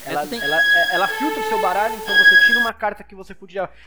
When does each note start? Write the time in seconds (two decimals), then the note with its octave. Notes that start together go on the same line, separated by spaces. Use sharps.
0.38 G#6
1.11 A4
2.08 G#6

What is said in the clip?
É, ela, é, tem... ela, ela, filtra o seu baralho, então você tira uma carta que você podia